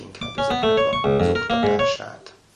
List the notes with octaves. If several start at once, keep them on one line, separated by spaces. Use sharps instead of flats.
D6
C#4
B3
A3
C#5
C#6
C#2
F2
A#4
A#3
G#2
C#5